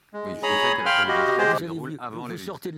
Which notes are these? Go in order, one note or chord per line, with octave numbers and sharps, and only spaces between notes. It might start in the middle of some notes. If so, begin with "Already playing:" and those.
G#3
G#4 C#5 G#5 A#5 B5 D#6
F5 G5 B5 C6 F6
F#4 G4 D#5
G#3 G4 G#4 C5 D#5